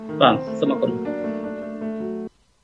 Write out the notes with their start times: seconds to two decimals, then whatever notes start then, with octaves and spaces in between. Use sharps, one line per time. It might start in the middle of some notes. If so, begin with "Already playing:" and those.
Already playing: A3
0.09 D#3
0.28 C4
0.47 A3
0.66 A#3
0.86 F#3
1.05 D4
1.24 A3
1.44 D4
1.62 A3
1.81 A3
2.00 F#3